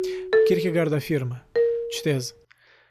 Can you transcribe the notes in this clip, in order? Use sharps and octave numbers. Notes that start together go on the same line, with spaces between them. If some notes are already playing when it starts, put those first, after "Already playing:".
Already playing: F#4
A4
A#4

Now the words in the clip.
Kierkegaard afirmă, citez,